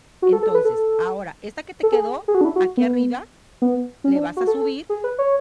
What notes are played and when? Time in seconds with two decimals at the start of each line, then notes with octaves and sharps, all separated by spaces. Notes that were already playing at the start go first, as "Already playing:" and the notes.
0.22 F#4
0.33 A4
0.43 A4
0.55 B4
0.65 A4
1.83 A4
1.92 G#4
2.28 G#4
2.35 F#4
2.41 D4
2.45 E4
2.56 F#4
2.77 B3
3.62 B3
4.04 C#4
4.15 D4
4.37 F#4
4.47 A4
4.90 G#4
5.04 B4
5.19 C#5